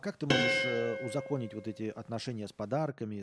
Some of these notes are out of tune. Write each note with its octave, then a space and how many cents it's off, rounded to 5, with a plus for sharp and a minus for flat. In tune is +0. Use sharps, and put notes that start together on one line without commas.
C5 +40 F#5 +35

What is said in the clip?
как ты можешь э, узаконить вот эти отношения с подарками,